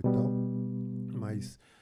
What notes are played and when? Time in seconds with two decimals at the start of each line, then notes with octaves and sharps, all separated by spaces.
0.04 B2 G3 B3